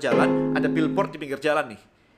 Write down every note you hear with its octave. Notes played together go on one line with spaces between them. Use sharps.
D#3 A3 C4 F4 G#4 C5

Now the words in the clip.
jalan, ada billboard di pinggir jalan nih